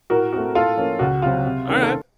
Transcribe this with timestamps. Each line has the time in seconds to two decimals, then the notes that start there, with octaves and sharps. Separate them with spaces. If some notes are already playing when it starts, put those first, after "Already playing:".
0.10 A2 F#4 A#4
0.33 A3 C4 F#4
0.55 A2 F4 A4
0.77 F3 A#3 C#4
0.99 C#2 F#4
1.22 C3 F#3 C4 F4
1.44 C3
1.68 D#3 A#3 C#4
1.83 A4